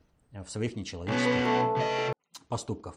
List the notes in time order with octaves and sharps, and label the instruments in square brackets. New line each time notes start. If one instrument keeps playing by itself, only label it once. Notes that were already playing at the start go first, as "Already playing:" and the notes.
[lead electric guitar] B1 B3 [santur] C#4
[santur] B4
A3
[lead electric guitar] C3 D#5
[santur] A4